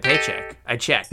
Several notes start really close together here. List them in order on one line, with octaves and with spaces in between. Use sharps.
G4 A4 D#5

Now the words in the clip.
paycheck. I checked.